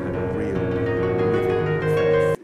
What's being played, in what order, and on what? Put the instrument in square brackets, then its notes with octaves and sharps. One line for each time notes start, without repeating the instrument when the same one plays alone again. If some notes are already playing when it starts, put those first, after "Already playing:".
Already playing: [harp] F1 F2 G#2 C#4 G#4
A#1
A#1
A#1 C#4
G#2 C#4
D#4
A#1
F#4
D#2 G#4
F#4
D#2
G#4
D#3
A#4
D#3 C5
C#5
D#2
C5